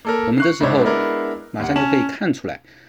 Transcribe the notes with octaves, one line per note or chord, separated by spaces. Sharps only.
A#3 A4 A#4
C#6 F#6 C7
C#2 G#2 D4 E4 C5 C#5
G#3 B3 D4 E4 A#4
D#2 F#5
C#4 G#5 A5 E7 F#7